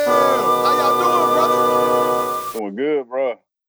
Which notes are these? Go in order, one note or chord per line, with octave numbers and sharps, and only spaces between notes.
C#2 B2 D#3 B3 B4 D6